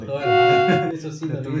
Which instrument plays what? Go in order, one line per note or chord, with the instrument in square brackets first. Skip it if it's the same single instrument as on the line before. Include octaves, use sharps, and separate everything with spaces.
[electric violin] F#4 F5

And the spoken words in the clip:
de- motor, ajá. Eso sí de tu vi.